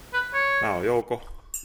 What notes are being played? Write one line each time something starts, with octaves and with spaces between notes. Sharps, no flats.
B4
C#5